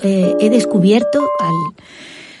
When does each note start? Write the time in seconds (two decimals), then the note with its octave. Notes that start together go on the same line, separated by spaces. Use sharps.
0.23 D4 F4 G#4 D5
1.01 D5
1.20 C6
1.40 C6